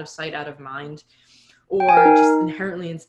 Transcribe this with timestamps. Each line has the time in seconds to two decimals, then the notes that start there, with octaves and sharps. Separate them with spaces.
1.80 G5
1.89 G#5
1.97 A#4
2.05 D#4